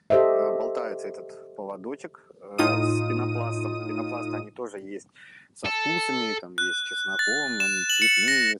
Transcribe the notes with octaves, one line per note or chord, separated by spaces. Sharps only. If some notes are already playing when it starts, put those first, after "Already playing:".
G4 A4 C5 D#5 E5
A2 D#4 F4 D#6 D#7
A4
F#6
A6
E7
F#7
C#7
A#6